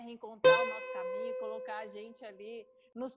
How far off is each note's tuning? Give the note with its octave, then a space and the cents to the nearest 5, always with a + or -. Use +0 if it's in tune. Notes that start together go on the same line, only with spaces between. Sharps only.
C5 -40